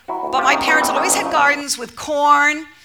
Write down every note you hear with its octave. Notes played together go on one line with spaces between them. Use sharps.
F#3 E4 F#4
D2
F3 F4 G4
D#2 C#4 D#4
E3 B3 C#4
A#1 C4 D4
D3 C#4 D#4
G1
F3